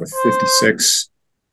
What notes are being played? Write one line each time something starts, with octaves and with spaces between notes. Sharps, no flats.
C5